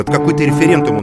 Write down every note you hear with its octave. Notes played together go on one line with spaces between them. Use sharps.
D3
D3
D3
D3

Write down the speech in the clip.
это какой-то референт ему